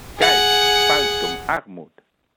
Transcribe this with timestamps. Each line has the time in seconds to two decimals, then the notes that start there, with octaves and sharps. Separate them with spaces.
0.18 G#4 F#5